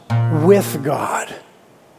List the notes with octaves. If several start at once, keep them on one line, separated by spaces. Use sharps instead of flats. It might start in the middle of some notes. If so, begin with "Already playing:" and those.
A#2